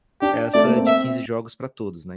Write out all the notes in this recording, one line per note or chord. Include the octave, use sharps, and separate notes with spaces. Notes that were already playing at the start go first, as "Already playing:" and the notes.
D4 G4
A3 D5
A#3
C4
E5